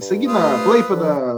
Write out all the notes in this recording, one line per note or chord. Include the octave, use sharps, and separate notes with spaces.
G2
A3 F4 B4 C5 D#6
D3 F3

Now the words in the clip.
Visaginą, Klaipedą,